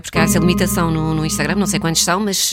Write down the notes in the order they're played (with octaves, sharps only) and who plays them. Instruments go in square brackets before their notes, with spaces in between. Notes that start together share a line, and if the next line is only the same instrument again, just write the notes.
[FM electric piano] C2 B2 G3 G#3 C6 D#6